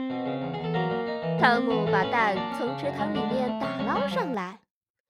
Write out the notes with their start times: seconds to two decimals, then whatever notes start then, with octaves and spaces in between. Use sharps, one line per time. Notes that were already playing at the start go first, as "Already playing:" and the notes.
Already playing: C4 C5
0.10 B2
0.26 C#3
0.42 E2
0.54 E2 G#4
0.64 A4
0.74 F#3 A#3 A#4
0.90 A#2
1.06 D#4
1.22 E3
1.38 A2
1.54 C4
1.70 E3 B3 B4
1.86 A2 A3 A4
2.03 B3 C#4 B4
2.18 F#3 D5
2.27 C#5
2.35 A#2 D4 D5
2.51 C#4
2.67 C#3
2.83 F#2
2.98 G#3
3.15 D3 D4 D5
3.30 D2
3.47 A3
3.63 C3 C#4 C#5
3.79 C#2 C#4 C#5
3.95 G3 C#4 C#5
4.11 F3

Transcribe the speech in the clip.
汤姆把蛋从池塘里面打捞上来，